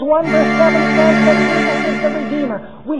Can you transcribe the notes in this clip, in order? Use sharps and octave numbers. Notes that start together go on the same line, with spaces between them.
D3 A3 F#4 D5 F5